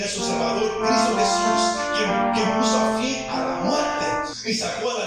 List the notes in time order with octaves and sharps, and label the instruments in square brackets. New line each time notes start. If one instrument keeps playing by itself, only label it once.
[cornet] A#3 [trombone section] G4
[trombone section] G4
[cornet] A3 [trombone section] F4
[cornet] G3 [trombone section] F4
[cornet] A3
[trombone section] D4
[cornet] G3 [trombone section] A#3
[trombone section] G3 [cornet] A3
[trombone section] C3
C3
[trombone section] F3 [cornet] C4
[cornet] D4
[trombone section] D#3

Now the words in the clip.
nuestro Salvador Cristo Jesús, quien, quien puso a fin a la muerte y sacó a